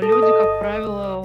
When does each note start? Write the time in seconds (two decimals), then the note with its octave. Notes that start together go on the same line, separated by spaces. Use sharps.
0.02 A4
0.12 D#6
0.23 D#5